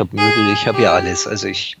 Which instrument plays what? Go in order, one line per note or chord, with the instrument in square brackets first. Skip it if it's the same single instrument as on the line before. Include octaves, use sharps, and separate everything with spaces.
[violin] G#4
G4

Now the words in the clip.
habe Möbel, ich habe ja alles. Also ich